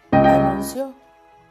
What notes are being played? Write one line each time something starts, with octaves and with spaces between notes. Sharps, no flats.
C#2 D#5 G5
D#5 G5